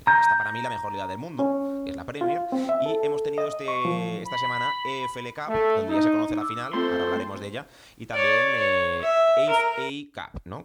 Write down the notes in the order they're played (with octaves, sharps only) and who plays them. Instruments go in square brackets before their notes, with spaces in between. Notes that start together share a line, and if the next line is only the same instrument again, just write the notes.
[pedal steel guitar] A#5 G6
[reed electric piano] C#4
F4
C4
E5
A4
D#5
C#6
F3
[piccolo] B5
[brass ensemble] A3
D#4
[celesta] D6 E6
[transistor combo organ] A3 C5 [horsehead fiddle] C4 [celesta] F4 [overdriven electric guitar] C6
[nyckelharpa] C#5 D5
C#5
E5
A#4